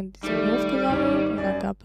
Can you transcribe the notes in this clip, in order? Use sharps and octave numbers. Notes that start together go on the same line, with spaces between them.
D#3 G3 A3
G#1 D#3 C#5
F#2 D5